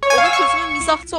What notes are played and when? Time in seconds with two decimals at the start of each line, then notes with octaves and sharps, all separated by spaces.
0.03 C#5
0.10 G#5
0.18 F5
0.26 E6
0.33 C#6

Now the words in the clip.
ona çözümün mizahta